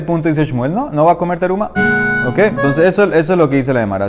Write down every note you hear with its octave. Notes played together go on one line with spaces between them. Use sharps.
A#2 D3 G#3 F#5
C#5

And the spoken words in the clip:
punto dice Shmuel, no, no va a comer teruma. ¿Ok? Entonces eso, eso es lo que dice la Demara.